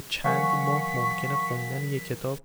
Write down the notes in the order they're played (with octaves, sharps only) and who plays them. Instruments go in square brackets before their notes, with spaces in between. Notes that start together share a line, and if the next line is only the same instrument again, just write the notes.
[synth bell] E3 F#3 A#4 [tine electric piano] F5 F#5 G#5 [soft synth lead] C#6 [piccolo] B6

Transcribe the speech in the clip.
چند ماه ممکنه خوندن یه کتاب